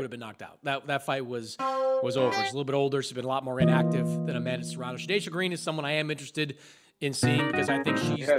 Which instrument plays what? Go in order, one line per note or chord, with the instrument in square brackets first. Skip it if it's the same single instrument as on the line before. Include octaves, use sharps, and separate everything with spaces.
[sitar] C4
G2
G4
[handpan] E3 A#3 F4 D#5
[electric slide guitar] B2 F#4
D#4 A#4 D5
G2 F#4 D#5
C#4 G#4 A#4
A2 G3 A3 C4 D#4
A#2 D3 D#3 F3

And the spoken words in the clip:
would have been knocked out. That that fight was was over. She's a little bit older. She's been a lot more inactive than Amanda Serrano. Shadasia Green is someone I am interested in seeing because I think she's yes.